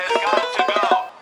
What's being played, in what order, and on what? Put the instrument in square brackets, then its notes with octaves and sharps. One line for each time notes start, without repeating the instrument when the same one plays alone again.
[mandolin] A#4
[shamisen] E5
[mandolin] C5
[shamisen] D#5
E5
[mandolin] B4
[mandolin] C5 [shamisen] F#5
[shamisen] D#5
E5
F5
F#5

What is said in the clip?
has got to go.